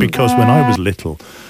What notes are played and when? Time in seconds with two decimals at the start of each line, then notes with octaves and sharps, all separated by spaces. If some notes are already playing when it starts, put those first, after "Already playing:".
0.18 B3